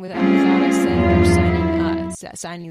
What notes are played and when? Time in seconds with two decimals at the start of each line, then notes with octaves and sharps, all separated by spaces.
0.15 G3 A3 C4 C#4 F4 G#4
0.90 E2 G2 F3 B3 F4
1.46 F#3 E4